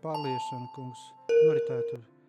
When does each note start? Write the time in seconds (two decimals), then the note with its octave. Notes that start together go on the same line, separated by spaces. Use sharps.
0.14 A5
1.29 A#4